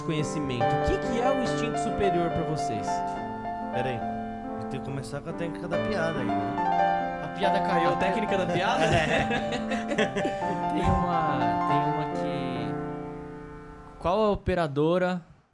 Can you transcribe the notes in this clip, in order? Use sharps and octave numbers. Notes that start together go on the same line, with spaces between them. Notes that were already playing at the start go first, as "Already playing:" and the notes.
Already playing: D3 C6
G3 C4
D3 D5 G5
D5
G3 C4
D5
D3 D5
F5
G3 C4
F5
D3 D5
F5
G3 C4
F5 A5
A2 F5 A5
F5 A5
A3 C4
D5 G5
A2 F5
A3 C4
A2
G3 D4
A2 D5
D5
G3 D4
F5
F3 A5
G5
F5
D5 G5
C4
F3 F5 A5
G5 C6
C4
F5 A5
A2 D5 G5
F5
A3 C4 D5 G5
F5
A2 D5 G5
D5
A3 C4
F5
C3 D5 G5
D5 G5
F3 D4 F5 A5
F5 A5
C3 G5 C6
G5 C6
F3 D4
F5 A5
C6
D3 F5 A5
F3 C4
D3